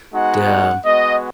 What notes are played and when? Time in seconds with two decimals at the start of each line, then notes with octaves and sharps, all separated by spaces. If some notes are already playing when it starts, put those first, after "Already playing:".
0.13 G#3 B3 D#4 F#4 F#5
0.83 G#3 B3 F#4 D#5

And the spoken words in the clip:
der